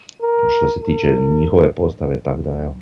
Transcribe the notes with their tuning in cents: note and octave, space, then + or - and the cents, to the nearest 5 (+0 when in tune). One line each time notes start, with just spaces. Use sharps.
A#4 +10
A#4 -40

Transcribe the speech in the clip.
što se tiče njihove postave, tako da evo.